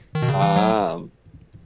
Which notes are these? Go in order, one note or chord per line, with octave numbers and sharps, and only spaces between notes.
D#3
B2
C#3
E3
F#3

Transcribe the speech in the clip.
a